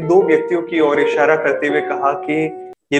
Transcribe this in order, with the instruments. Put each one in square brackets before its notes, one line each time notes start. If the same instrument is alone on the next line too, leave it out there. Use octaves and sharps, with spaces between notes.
[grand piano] A4
A#4
A4
A#4
A#4
D5
C5
F#4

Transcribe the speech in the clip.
दो व्यक्तियों की ओर इशारा करते हुए कहा कि ये